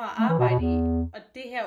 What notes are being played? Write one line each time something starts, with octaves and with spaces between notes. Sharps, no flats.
A3
E3
B2
B2
E2